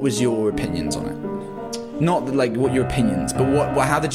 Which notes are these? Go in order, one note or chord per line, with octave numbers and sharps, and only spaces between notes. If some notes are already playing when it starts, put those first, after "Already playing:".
Already playing: G#3
D#4
D3
A#3
G3
A#3
D4
F3
C2
C4
C2
D#4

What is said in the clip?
was your opinions on it? Not like what your opinions, but what, what how did